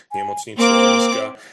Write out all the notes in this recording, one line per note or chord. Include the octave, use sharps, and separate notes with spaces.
G#5
A#3 C4 D6